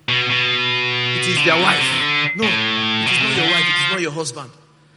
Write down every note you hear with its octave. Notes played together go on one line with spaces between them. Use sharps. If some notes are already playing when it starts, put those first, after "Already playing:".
B2
B2
D3
C3
D3
C3
E3
D3
A2
B2
C3
D3
F3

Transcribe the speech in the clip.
it is their wife. No, it is not your wife. It is not your husband.